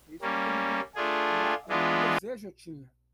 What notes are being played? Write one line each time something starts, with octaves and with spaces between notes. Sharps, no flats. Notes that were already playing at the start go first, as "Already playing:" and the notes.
G3 A#3 C#4
A3 D4 F4 G#4
E3 G#3 B3 D4 F4